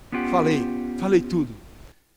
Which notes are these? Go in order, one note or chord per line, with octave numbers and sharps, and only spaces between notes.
B3 C#4 F4 G4 F#5